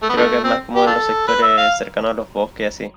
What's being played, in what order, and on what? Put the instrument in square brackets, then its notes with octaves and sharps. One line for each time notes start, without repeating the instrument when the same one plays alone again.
[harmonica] A3
B3
D3 F3 A3
C4
G4
D4 F4 A4
B4
E5
F5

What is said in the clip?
Creo que es más como en los sectores cercanos a los bosques, así.